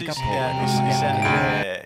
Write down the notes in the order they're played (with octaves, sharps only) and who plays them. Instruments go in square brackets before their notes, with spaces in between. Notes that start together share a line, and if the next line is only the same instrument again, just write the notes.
[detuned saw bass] C3 [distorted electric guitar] G5 A#5
[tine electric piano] G#3 F#4
G#2
[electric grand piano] D2 D7 [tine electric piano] G#4 D#5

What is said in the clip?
ligger på? Ja, eller sådan. især, ja, okay.